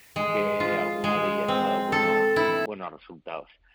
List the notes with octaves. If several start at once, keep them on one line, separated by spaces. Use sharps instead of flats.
G#3
F4
G#3
C4
A4
E4